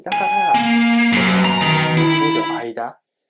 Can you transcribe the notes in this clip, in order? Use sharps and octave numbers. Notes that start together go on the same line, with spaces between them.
G#5
A#3
F#2
A#5
D#3
E4